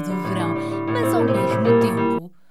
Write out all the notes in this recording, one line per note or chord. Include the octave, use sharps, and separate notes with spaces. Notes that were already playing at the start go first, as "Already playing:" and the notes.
Already playing: D3 D4
G3
A2
G3
A2
G3
A2
G3 C4
A2 A#3
C3 C4
G3
A2
A#2 G3 A#3
A2
G3